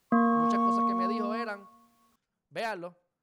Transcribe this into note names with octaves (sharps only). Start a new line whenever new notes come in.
A#3 C#6